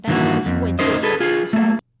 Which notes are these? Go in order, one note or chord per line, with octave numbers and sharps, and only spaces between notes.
G2 D#3 E3 A3 A#3 F#4
F2
C#4 D#4 A#4 C5 D#5
G#4 A4 B4
F4 G#4
A3 A#3